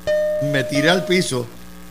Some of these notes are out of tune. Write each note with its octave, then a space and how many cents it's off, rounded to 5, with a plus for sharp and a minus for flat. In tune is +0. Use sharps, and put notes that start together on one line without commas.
D#5 -40
D#5 -20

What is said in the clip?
me tiré al piso